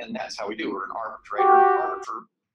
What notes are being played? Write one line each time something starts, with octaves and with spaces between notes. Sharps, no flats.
F#4 G4